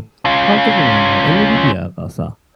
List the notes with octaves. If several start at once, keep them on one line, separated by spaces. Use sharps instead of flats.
C#4 F4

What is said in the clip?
うん あの時にあの NVIDIA がさ、